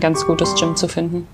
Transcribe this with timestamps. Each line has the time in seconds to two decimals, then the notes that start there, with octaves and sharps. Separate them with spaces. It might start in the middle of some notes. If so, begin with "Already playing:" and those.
0.14 G4 C#6
0.44 G3 C6